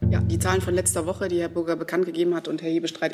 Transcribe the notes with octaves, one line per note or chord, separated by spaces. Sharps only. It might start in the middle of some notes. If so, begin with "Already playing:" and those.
F2 A2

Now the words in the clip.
Ja, die Zahlen von letzter Woche, die Herr Burger bekannt gegeben hat und Herr Hebestreit